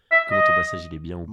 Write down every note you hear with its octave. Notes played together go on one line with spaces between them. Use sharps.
E5
D#5